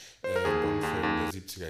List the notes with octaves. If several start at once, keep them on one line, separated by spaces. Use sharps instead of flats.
C5
A#4
D#2 G#4
D#3
D#2
D#2